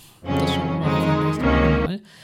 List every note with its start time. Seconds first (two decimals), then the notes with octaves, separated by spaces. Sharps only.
0.25 F2 C#3 F#3 C#4
0.82 F2 D#3 G#3 D#4
1.41 C#2 C3 D#3 A#3 C#4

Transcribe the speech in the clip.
Das schauen wir einfach nächste Woche mal.